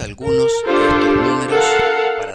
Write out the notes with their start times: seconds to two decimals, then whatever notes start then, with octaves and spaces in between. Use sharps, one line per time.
0.24 A#4
0.65 D4 F4 G4 A4 C5
1.50 A4 A#4 F5 F#5